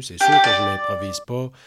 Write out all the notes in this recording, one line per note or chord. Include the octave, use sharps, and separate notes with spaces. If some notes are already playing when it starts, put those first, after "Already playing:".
G4
G4
D5